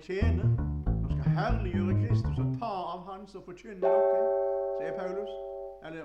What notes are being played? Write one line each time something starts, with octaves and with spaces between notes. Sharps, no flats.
E2
A#2
D2
A1
D2
D#3
A1
G2
G#2
A2
D2
C3
G4 C#5 E5 G5 A5